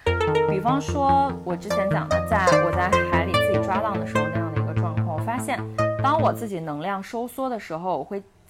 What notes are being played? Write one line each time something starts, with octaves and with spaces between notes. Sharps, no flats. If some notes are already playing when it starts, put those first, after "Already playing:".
F2 A#4
A4
D#3
A#4
D#3
D#3
F2
F2
F2
F2
F2 D5
D#3
F2 D#5
F2
C5
D#3 D5
F2
F2 C5
F2
A2 D5
A2
A2
A2
A2 C5
A2
A2
A2
A2
A2
A2
A2
A2 D#5
A2
A2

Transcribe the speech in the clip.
比方说，我之前讲的，在我在海里自己抓浪的时候那样的一个状况，我发现，当我自己能量收缩的时候，我会